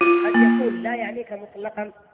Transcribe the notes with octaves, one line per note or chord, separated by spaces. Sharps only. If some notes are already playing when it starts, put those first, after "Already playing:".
F4
A#3